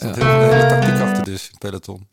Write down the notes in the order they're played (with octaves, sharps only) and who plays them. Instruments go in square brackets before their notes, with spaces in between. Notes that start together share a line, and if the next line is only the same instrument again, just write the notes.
[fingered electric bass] C3 [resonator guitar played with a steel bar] A3
[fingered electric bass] C3 [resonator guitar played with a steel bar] A#3
[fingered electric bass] G3 [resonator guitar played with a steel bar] B3